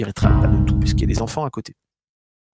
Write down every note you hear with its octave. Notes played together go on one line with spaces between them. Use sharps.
F#1 C2 G#2